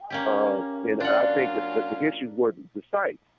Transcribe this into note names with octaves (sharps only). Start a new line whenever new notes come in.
A#3 C#4 G4
F#2 D4 F4 F#5